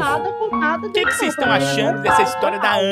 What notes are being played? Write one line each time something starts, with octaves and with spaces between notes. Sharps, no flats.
A#4 G#5
A#3 C#6
E6 F6 G6 A#6
C#3 F#6
C5 F#5 A5 C6 E6 G#6